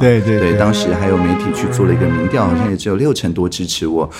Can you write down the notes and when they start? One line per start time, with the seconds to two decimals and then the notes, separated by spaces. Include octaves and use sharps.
0.15 C5
0.45 G#3
0.90 G#4
1.42 B2
1.77 C5
2.29 B3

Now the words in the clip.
对对对。当时还有媒体去做了一个民调，好像也只有六成多支持我。